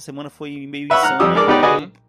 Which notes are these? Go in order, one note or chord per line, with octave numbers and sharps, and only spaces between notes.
B4 E5 F#5 B5 C#6
F#5 A#5 F6 F#6
F2 F3 G3 G4 D#6 E6
G#3 A4 A#4 D5 D6
B3 D#4 G4 B4 D5 G5
F#4 G#4 B4 D5 D#5 G#5